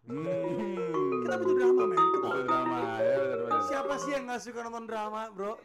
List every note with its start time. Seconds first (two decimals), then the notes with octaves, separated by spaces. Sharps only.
0.10 A#4
0.17 C#6
0.26 C#5
0.44 F4
0.60 F4
0.77 A#4
0.94 F#4 C#6
1.12 A4
1.28 C5
1.45 F#4
1.63 F#4
1.79 A4
1.97 E4 D#6
2.14 G4
2.31 B4
2.48 E4 D#6
2.66 E4
2.82 G4
2.99 C#5
3.17 G4
3.33 A#4
3.51 D4 D#6
3.68 C#5
3.76 D6
3.85 G4
3.91 C6
4.02 C5 C#6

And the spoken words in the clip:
Hmm. Kita butuh drama. Come Butuh on. drama, ya benar benar. Siapa sih yang nggak suka nonton drama, bro?